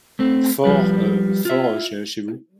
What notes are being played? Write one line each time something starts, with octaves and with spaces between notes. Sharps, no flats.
A3 C4
F3 G3 B4
F4 E5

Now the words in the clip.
forts, euh, forts chez, chez vous?